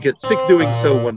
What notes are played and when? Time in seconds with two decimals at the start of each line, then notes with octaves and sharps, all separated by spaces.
0.24 C4
0.60 A#2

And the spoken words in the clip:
get sick doing so, one